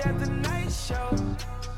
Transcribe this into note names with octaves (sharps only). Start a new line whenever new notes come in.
A2 C#3 F3
F1 A2 G3 D4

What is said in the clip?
at the night show.